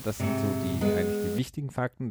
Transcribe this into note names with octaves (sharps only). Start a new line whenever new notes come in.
G#2 C3
G#3 B3